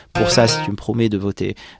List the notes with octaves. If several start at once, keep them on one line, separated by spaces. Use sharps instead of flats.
F3
F#3
D#3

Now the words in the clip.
pour ça si tu me promets de voter